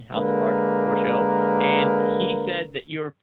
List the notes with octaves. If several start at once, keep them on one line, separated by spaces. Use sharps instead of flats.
D3 G#3 A#3 A#4 B4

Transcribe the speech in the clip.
House of Hardcore show, and he said that you're